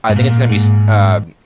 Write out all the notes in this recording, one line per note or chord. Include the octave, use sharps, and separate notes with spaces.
G#2
A#2
G#2